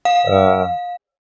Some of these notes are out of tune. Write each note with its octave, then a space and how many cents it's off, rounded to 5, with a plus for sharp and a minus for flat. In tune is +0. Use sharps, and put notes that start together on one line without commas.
F5 +25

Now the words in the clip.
э,